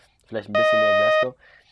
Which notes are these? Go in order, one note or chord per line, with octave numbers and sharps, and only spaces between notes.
D#5